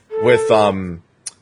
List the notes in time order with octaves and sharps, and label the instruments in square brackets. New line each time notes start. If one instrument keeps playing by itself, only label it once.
[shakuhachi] A4